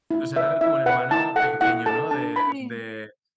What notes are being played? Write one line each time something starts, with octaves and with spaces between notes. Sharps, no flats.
E4
B4 E5
E4 E5
B4 F#5
E4 A5
A4 F#5
E4 F#5
A4 A5
D4 A5
B4 B5